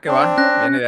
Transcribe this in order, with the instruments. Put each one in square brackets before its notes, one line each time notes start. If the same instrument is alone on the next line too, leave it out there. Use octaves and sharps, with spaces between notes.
[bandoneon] C4 D4
[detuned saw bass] C#4 [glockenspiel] F#6 A#6